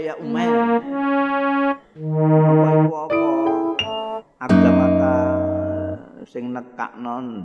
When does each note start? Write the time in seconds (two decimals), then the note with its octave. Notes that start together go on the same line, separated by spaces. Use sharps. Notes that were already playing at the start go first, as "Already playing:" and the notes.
0.22 A#3
0.82 C#4
1.98 D#3
3.10 E4 D5 D#6 D7
3.45 G#4 A4 G5
3.79 A3 F7
4.49 F#2 A#3 D#4